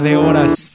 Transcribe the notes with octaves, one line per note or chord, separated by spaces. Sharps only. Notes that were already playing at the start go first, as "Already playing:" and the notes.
Already playing: D3
F3
E2 E3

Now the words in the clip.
de horas